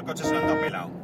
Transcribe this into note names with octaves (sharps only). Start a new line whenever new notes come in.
D#4 A#4
D#4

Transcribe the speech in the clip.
el coche se lo han dado pelado.